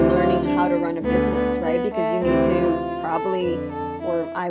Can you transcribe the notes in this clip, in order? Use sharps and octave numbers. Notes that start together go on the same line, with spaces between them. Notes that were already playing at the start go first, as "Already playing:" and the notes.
Already playing: D2 C3 E3
F4
D4
D2 D3 B3
B3
B3
A3
D2 C3 E3 C4
F4
A4
F2 D3 B4
A4
E4